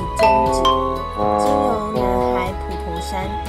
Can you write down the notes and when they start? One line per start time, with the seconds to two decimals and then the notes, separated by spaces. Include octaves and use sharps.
0.19 C3 E5 A5
0.65 C6
1.18 G#2
1.93 B2